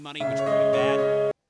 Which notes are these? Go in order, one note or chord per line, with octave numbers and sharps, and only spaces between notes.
C#3 E5
C#5
G#3 D#5
C#3 C#5
C#4 D#5